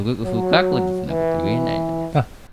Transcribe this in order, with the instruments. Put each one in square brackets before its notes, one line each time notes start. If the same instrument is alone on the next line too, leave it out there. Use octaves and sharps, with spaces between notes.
[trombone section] F#3
E3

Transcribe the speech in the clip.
不不確実なこと言えないじゃないですか。